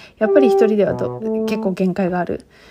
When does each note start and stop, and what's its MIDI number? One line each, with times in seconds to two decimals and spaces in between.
0.25 0.68 67
0.87 1.17 47
1.21 1.67 57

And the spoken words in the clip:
やっぱり一人では結構限界がある